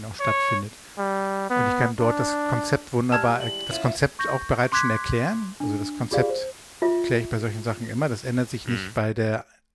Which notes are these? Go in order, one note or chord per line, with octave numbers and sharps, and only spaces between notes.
C#5
G3
B3
D4
E3 G3 G#3 A5 E6 F6 G#6
F#7
C#4 E4 F4
C#6 G6 A#6
C6 D6 F#6 G#6 B6
D4
F4 G4 G#4 D5 F5
C5
F4 E5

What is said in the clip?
noch stattfindet. Und ich kann dort das Konzept wunderbar, das Konzept auch bereits schon erklären. Also das Konzept erkläre ich bei solchen Sachen immer. Das ändert sich nicht mhm. bei der